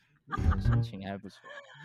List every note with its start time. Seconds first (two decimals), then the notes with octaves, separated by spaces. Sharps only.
0.38 F#2
0.44 E2
0.51 G2
0.58 F2
0.65 A#2